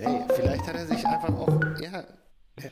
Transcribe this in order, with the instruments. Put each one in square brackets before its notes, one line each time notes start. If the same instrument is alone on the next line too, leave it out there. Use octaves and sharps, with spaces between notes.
[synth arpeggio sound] B3
C5
F#2
A#5
A#3
G#5
G2
D#3
F#6